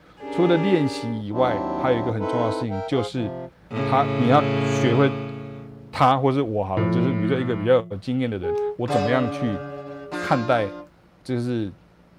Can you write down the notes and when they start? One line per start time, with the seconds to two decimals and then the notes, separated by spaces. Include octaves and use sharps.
0.24 C#4 D4 G4 G#4 A#4
1.31 D#2 F#3 C4 D4 E4
2.18 C4 D#4 E4 A4 B4
2.70 A#4 E5 G5
2.92 G#4 C5 F5
3.13 C3 F3
3.71 A2 C#3
6.77 A2 F3
8.43 G#4
8.88 C#3 G#4 D5
10.12 F3 D4 F4